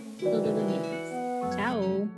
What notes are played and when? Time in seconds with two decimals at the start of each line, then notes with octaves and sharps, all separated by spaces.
0.22 D#3 E3 F#4 D5
1.12 B3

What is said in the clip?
todos los miércoles. Chao.